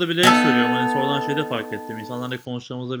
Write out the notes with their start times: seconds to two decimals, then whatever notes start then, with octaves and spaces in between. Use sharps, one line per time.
0.23 B3 D#4 A4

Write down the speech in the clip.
da bilerek söylüyorum. Hani sonradan şeyde fark ettim. İnsanlar ne konuşacağımızı